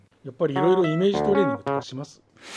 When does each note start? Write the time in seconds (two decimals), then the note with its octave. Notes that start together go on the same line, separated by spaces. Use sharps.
0.56 F#3
0.84 E5
1.14 D2
1.35 C#4
1.67 C#3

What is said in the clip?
やっぱりいろいろイメージトレーニングとかします？